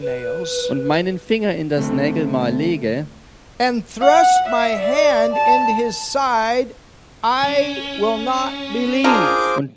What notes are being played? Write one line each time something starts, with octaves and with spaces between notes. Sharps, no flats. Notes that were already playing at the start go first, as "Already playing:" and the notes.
B4
D3 A3 C4
F#5
E5
D5
A5
C#4
D4 F4 G#4 A#4 C5 D6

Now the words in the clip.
nails, und meinen Finger in das Nägelmal lege and thrust my hand into his side, I will not believe. und